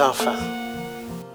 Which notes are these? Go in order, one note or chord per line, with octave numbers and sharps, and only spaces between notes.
A3 A#3 F#5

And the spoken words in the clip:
enfants.